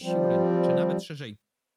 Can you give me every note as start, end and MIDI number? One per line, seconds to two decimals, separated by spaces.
0.02 0.97 53
0.02 0.97 55
0.02 0.97 60